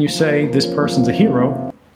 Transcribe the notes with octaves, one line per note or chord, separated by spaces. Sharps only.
F3
A#3
F3
C#4
F3
C3
C3
C3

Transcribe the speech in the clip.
you say this person's a hero,